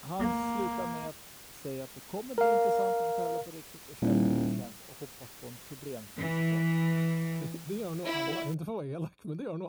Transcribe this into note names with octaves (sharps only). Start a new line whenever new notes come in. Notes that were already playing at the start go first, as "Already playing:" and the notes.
A#3
A#4 F5
D#1 A#2 G3 E4
E3
E4